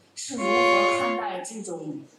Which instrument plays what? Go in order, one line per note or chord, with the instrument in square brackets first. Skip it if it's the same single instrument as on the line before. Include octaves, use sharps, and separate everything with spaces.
[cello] F4 C#5